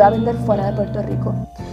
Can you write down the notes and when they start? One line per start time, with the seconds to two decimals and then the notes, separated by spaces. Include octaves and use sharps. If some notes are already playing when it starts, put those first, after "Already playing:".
0.01 B1 A#3
0.28 B1
0.50 G#3
0.56 C2 A3
0.83 C2
1.10 B1